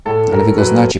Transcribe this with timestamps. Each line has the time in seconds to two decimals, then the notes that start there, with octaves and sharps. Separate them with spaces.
0.05 A2 A4
0.32 A3 A#4
0.58 F#3 B4